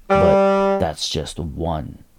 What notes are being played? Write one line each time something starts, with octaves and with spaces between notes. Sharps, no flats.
G3